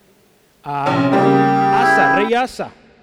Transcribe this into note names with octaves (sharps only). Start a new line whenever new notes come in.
A#1 C3 C#4
C#3 G3 A#3 G5
E4